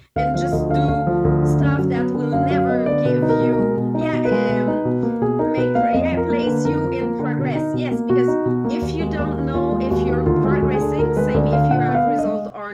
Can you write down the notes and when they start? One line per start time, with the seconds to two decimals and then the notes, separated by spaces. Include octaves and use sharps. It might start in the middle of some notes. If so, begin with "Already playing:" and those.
0.16 D2 F5
0.34 F3 F5
0.52 D2 D#5
0.70 D3 F5
0.88 D2 F5
1.07 F3
1.25 D2
1.42 D3
1.60 F#2
1.79 F#3
1.96 B3
2.14 D3
2.32 F#2 F5
2.51 F#3 F5
2.69 B3 D#5
2.86 D3 D5
3.05 B2 B4
3.22 D#4
3.29 A#4
3.41 B2
3.53 A#4
3.59 G#3
3.77 B2
3.94 D#4
4.01 D#5
4.13 B2
4.25 B4
4.31 G#3
4.49 B2
4.68 D#4
4.85 B2
5.03 A#3
5.21 B2 G#4
5.39 D#4 A#4
5.57 B2 B4
5.75 A#3 F5
5.93 F2 D#5
6.12 F3
6.17 A#4
6.30 A#3
6.42 B4
6.47 D3
6.65 F2 A#4
6.84 F3
7.02 A#3
7.19 D3
7.38 B2
7.55 D#4
7.74 B2
7.91 A#3
8.10 B2 F#4
8.28 D#4
8.46 B2
8.65 A#3
8.82 D#2
9.00 G#3
9.19 D#2
9.37 D#3
9.54 D#2 F4
9.72 G#3
9.90 D#2 F#4
10.09 D#3
10.26 D2 F4
10.44 G#3
10.51 F#4
10.62 D2
10.74 G#4
10.81 D3
10.99 D2 A#4
11.17 G#3 B4
11.34 D2 D5
11.53 D3 F5
11.71 A#2 F#5
11.88 B3
11.95 F5
12.07 D4
12.18 D#5
12.25 G#3